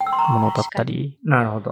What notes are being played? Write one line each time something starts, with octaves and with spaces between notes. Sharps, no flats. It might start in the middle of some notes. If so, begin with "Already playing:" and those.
G5
E6
C6
A#5
C#6